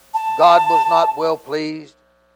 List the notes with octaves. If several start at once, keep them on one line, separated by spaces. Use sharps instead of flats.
A5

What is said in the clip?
God was not well pleased,